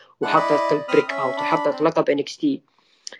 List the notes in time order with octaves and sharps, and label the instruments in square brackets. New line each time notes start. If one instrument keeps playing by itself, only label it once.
[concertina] G#3 D4 E4 F#5 F#6
E4 D5 D#5 B5
C4 B5 D#6 F6
C#4 E5
D4 B5
C4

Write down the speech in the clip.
وحقق ال breakout وحقق لقب NXT